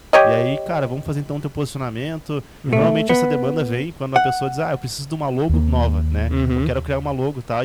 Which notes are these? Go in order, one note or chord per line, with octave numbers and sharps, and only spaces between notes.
G4 C#5 D#5
A3
B3
F#5
D#2 A#3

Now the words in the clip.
E aí, cara, vamos fazer então o teu posicionamento. Uhum. E normalmente essa demanda vem quando a pessoa diz, ah, eu preciso de uma logo nova, né? Uhum. Eu quero criar uma logo, tá?